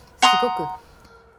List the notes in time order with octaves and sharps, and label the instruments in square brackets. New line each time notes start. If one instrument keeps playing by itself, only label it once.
[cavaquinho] F#5 A#5 C6 D#6